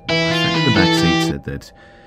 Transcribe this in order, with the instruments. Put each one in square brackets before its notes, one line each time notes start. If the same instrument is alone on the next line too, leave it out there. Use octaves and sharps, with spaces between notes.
[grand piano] E3 [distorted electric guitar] E4
[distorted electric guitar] F4
B4
[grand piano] E3 [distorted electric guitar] A4
[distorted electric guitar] G4